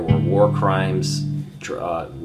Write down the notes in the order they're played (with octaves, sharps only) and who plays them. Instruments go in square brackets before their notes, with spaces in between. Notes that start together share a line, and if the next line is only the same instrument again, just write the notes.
[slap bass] A2 D3 G3 A3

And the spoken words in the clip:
were war crimes, uh,